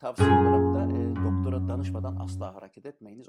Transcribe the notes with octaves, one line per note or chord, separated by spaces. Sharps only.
F#2 A#2 G#4
F#2